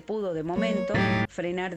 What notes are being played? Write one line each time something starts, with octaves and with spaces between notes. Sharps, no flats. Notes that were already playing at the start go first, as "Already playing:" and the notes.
F#3 A#3 C#5
E1 A2 F#3 G3 D#4 G4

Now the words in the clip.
pudo de momento frenar